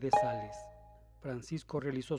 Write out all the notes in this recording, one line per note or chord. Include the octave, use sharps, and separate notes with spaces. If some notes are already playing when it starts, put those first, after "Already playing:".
D#5 G#5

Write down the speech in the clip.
de Sales, Francisco realizó